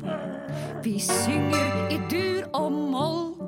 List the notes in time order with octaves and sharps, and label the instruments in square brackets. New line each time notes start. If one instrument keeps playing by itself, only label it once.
[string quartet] G2 G3 [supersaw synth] A#3 F#4
[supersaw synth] D5 E6 C7